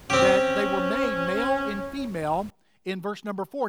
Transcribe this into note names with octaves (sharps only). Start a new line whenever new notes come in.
C4 C#4 G4